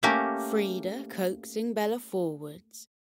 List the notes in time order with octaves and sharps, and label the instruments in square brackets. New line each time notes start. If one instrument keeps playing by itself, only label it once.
[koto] A3 A#3 C#4 G4 A#4